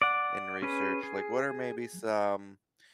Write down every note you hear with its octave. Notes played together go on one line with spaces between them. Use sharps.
D5 F#5
C#4 G#4 B4
G#4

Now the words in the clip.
in research. Like, what are maybe some